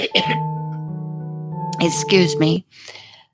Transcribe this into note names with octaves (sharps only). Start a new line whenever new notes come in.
A5
D#3 G#5
B3
F#3
B3
F3 A5
G#5
A5
D3
D3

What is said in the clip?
Excuse me.